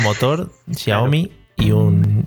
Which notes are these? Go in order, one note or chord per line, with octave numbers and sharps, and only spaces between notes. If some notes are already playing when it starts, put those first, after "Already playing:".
E3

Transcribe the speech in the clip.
motor, Xiaomi y, un,